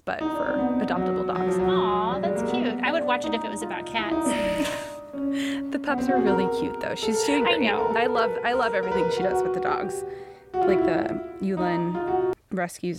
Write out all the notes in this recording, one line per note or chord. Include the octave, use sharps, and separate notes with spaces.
D#4
D4
C4
B3
F#3
F#3
F3
F#3
G3
G#3
A#3
B3
D4
D#4
F4
E4
D#4
D4
C#4
B3
C4
F#4
G#4
A#4
A4
A#4
A#4
B4
A4
A#4
A4
A#4
B4
A#4
A#4
B4
F#4
F#4
G4
F#4
F4
E4
E4
D#4
F4
F#4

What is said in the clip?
but for adoptable dogs. Aw, that's cute. I would watch it if it was about cats. the pups are really cute though. She's doing great. I know. I love I love everything she does with the dogs. Like the Yulin rescues